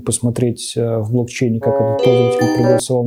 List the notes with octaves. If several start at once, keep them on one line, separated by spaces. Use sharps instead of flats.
C#3
B3 G4 B4
D#4 G5 A6
G3 C#5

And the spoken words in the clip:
посмотреть в блокчейне, как этот пользователь проголосовал,